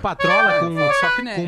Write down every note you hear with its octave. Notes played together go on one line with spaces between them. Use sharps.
C#5
D5
G5
D5
D5
C#5
B4